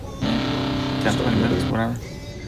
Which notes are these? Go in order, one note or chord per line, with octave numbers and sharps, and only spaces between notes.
C3 D4